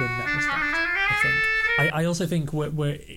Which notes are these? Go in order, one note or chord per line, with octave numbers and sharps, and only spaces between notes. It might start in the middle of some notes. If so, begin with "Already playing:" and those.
Already playing: F#4
D4
D4
C#4
D#4
D4
E4
F4
G4
G#4
A4
A4
A#4